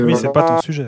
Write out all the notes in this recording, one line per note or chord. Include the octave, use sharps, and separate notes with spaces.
B2
C#3
E3